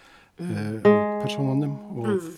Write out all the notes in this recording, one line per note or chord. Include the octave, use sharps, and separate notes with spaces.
G#3